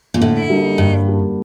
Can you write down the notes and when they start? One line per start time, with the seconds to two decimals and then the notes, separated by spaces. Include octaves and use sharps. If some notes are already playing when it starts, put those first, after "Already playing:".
0.14 A#2
0.20 A2 D3
0.50 G3 A#3 D4
0.78 G2 D3
1.08 G3 A#3 D4